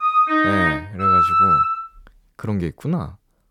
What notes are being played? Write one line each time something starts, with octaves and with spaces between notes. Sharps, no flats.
D#6
D#4
E6